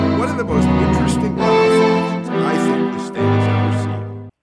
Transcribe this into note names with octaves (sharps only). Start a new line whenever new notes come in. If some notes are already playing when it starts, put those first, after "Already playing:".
Already playing: F#2 D#3 G#3 C4 E4
D#2 C#3 F#3 B3 D#4
F3 A3 C4 E4 A4
E3 G3 B3
G#2 D#3 G3 B3